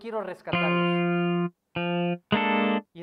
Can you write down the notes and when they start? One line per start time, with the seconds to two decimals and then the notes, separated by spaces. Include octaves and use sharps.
0.53 F3 F4
1.76 F3
2.32 G#3 A#3 D4 A4